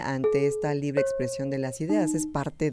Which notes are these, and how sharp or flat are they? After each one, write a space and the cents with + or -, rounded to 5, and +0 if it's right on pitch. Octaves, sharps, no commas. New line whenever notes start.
A4 -45
C#5 -45
D#4 -15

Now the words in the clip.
ante esta libre expresión de las ideas, es parte